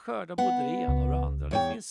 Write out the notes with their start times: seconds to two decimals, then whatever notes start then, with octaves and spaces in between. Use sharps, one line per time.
0.38 B3 F#5
0.88 C#2
1.51 E2 C#5 G5